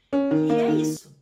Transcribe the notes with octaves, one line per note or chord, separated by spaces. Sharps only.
C#4
D#3
A#3
D#3